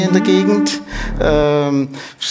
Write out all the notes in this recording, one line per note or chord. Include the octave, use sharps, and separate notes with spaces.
D4
D1